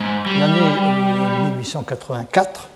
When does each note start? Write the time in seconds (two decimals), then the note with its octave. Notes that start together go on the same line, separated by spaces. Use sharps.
0.01 G#2
0.26 G3